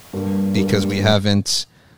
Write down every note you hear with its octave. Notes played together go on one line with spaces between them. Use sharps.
G2 G3 A#3
G2 G3 A#3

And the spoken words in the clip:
because we haven't.